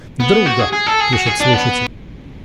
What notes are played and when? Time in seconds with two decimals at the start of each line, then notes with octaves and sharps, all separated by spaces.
0.20 B3
0.46 F#4
0.59 G#4
0.73 G#4
0.87 A4
1.00 G#4
1.13 F#4
1.26 G#4
1.40 D4
1.54 B3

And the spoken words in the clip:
друга, пишет слушатель.